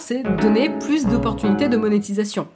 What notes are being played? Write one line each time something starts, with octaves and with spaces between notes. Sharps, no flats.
G#1 F#3 G#3
F#3 G#3 A3 C#4 D#4 G#4
B1 C#3
G#2 F#3 F#5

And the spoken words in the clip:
c'est donner plus d'opportunités de monétisation,